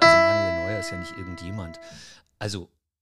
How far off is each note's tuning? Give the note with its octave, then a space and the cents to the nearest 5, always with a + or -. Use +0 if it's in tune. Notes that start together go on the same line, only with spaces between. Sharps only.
E4 +10